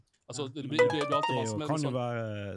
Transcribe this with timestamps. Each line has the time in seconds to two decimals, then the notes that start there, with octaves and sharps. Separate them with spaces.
0.79 B4
0.90 G#5
1.01 D5
1.12 D#5
1.23 A#5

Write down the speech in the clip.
altså, Ja, det men blir, blir, alltid det vanskelig jo, kan jo sånn, være